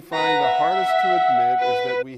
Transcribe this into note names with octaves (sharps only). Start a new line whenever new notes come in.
B4 F#5 A#5
E5
B4